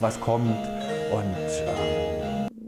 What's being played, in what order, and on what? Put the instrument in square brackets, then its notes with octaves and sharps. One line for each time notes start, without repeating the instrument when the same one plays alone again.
[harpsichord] A#1 A#2
C#2 C#3
C#5
D#2 C#3 A#4
D#2 D#3
F4
D#2 D#3 G#4
C#2 C#3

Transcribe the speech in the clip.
was kommt. Und ähm,